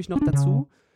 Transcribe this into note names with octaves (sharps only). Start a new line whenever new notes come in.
C#4
D4
D3
C#3